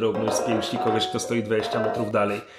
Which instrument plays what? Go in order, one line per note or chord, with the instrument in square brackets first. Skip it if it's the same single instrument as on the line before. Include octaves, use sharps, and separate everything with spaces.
[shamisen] C#4 [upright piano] C5
[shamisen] D#4
[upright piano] C5
[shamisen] A#3
[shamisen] F3 [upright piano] C#5
[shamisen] F3
F#3
F#3
[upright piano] C5
[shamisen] A#3
A3
A#3
[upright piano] D#5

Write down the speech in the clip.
robić z pięści kogoś, kto stoi 20 metrów dalej.